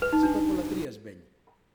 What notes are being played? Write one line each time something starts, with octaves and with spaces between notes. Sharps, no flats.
B4
D#4
D4